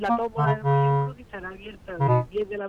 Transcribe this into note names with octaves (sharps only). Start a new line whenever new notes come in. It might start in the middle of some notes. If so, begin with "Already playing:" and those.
A#3
D3
C#3
C#3
C#3
B2